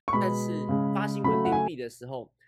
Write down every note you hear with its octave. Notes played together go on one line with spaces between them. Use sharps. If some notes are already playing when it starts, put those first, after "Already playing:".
C#6
B2 G#3 B5
C#3 G#3
C#3 F#3 A3 B5
F#5
G#5